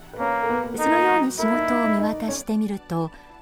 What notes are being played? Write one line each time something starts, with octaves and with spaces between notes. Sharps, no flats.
B4
A#3 C#4 C#5
A#4
B3 B4
A#3 A#4
D#4 A#4
B4
A#3 A#4
F#3 F#4
A#3 E4 A#4
D#4 D#5
D#4 D#5
D#4 D#5
D#4 D#5
C#4 C#5